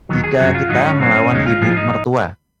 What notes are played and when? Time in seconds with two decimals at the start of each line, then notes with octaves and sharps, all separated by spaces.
0.09 D#2 D#3 F#3
0.24 G#4
0.39 F#2 C#3 F#3 F#4
0.55 F4
0.69 G#2 D#3 F#3 D#4
0.85 C#4
1.00 G#2 F#3 C4
1.16 C#4
1.31 D#2 C#3 G#3 D#4
1.46 F4
1.61 G#2 F3 G#3
1.77 D#4